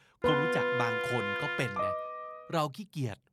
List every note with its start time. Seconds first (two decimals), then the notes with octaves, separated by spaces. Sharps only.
0.24 B3 F4 B4 C6 G7
1.76 D#5 D6